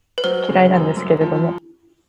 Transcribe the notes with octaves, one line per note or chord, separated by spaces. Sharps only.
B4
F#3 C5
C#3
F#2
F#2
F3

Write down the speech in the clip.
嫌いなんですけれども